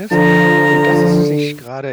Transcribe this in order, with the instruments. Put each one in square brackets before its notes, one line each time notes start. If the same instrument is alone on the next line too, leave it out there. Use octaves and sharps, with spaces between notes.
[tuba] D3 [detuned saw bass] F3 [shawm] A#5